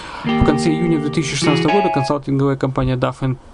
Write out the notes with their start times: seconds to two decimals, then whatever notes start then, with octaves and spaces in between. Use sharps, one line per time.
0.24 D#2 A#3 G4
1.42 E3 F#4 G#4
1.68 C#5 E5 G#5